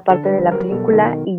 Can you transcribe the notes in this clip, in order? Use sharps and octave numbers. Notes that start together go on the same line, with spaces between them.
D3 A4
B4
G3
C5
F#3 A#4
B2 A4
A4
D#3 A#4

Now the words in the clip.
parte de la película y